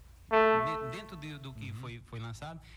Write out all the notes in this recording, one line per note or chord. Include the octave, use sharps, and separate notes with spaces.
A3